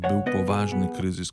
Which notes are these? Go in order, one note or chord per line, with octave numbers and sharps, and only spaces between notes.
C#2 C#5 F#5
B3 B4 D#5
B2 G#4
B3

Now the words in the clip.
był poważny kryzys